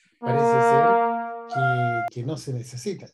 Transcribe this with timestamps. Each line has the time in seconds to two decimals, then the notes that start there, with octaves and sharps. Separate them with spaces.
0.24 A#3
1.52 F5